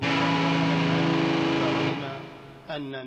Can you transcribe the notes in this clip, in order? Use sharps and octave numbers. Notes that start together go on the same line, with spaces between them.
C#3 E3